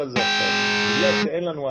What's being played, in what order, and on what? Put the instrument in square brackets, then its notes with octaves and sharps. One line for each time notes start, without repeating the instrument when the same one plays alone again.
[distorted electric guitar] G#3 G5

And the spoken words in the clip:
על זה עכשיו. בגלל שאין לנו